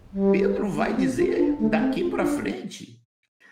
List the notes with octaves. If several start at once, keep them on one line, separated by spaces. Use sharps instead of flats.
G3
A3
C4
F4
D4
A3
C4
F4
D4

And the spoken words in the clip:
Pedro vai dizer daqui para frente.